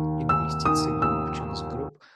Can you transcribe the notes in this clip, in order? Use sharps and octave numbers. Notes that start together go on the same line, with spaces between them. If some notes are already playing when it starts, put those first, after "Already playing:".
Already playing: D#2 D#3
D#2 E6
D#3 D#6
D#2 E6